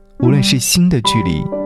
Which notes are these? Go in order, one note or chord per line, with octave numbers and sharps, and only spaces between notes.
C#4
E4
G3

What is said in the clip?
无论是心的距离